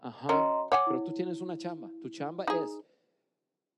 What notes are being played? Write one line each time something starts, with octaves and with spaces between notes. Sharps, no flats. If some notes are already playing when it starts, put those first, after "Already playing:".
F#3 C#4 A#4 D#5 A#5 C6
C#5 F#5 G#5 D6
E4
D#4 G#4